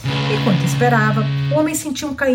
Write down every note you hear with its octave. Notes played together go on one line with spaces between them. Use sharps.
C#3 B4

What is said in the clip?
Enquanto esperava, o homem sentiu um